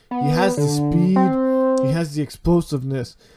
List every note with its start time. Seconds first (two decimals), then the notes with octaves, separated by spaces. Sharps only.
0.11 B3
0.57 D3
1.16 C4